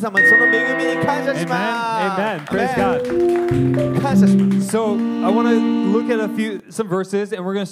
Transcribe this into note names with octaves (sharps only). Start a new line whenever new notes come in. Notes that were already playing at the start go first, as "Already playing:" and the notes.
E3 C4 A#6
B3
B3
F4
C3
D5
G3
A#3 D4